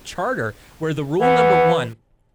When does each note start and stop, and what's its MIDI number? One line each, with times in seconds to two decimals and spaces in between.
1.21 1.83 52
1.21 1.71 78